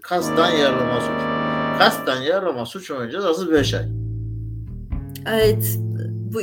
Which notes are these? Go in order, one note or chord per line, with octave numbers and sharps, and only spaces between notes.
G#1 D#2 C#4 D#4 E4 D5
A1 D#4
D#1
G1 C#3
A2 F3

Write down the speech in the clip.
kastan yaralama suçu. Kasten yaralama suç oyun cezası 5 ay. Evet. Bu